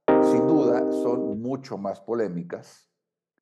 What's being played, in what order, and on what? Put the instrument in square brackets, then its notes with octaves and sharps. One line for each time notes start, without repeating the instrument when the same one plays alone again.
[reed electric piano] C4 D#4 G4 A#4 D#5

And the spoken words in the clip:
sin duda, son mucho más polémicas